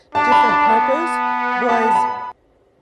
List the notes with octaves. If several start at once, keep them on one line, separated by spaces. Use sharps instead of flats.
D4 A5
B5
A5
B3
A5
B5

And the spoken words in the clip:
different purpose, was